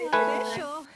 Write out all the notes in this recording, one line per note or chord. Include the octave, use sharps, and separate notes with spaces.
A3 B4 G#5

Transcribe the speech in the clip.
Fechou.